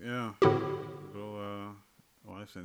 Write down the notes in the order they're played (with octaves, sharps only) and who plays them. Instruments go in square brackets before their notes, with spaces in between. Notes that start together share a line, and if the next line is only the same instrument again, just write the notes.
[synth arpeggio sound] A2 D3 C4 E4 F#4 G4